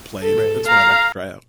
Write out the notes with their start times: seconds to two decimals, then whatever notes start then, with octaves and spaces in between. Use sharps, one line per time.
0.23 A4
0.67 F5 A#5